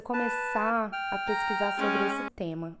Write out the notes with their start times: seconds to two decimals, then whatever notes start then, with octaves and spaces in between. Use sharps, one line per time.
0.13 B4 A5
0.92 G5 F6
1.27 A#5
1.77 G#3 C#4